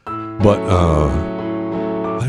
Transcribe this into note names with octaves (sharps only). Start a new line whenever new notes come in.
A2 E6
F#3 A3 C#4
A2 D#6
F#3 A3 C#4
A2
F#3 A3 C#4
A2 D6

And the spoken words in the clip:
but uh, I